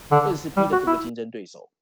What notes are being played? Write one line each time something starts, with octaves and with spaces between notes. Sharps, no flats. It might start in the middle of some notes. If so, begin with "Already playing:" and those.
D3
G3
F#4
E4